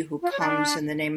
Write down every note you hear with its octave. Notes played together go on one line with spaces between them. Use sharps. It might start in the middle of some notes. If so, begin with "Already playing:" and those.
F4
C#5
D4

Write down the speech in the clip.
who comes in the name